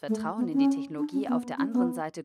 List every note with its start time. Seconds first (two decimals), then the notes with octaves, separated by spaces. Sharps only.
0.08 A3
0.38 B3
0.53 C#4
0.98 D4
1.13 C#4
1.28 B3
1.58 C#4
1.73 B3